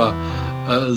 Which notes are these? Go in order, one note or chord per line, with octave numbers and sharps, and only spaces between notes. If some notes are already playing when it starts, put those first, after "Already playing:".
Already playing: E3
E2
C3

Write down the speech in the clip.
a e,